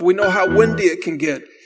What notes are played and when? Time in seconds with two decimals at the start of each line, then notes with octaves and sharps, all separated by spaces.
0.22 F#6
0.47 E2